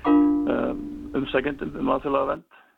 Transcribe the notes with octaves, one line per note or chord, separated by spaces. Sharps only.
D4 F4 A#4 F5 B5 D6